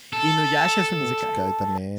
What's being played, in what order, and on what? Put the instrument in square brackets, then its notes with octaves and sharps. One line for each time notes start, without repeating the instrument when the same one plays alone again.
[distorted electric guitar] A4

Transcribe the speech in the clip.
Inuyasha es un Isekai. Isekai también.